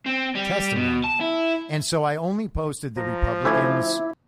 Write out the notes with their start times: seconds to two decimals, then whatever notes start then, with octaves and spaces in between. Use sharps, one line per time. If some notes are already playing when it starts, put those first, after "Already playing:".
0.06 C4
0.35 G3
0.76 B2
1.04 A5
1.21 E4
2.97 F3 A#5
3.45 D2 A3 C#4 E4 E5 B5 D6 G#6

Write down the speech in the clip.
testimony. And so I only posted the Republicans